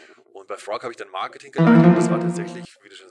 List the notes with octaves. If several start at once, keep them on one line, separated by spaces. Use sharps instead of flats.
E3
A#3
E3
F3